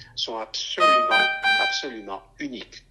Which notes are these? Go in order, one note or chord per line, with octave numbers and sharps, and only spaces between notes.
D#5
G5
G5